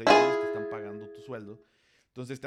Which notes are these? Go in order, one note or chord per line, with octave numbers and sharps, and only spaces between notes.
E4 F4 G#4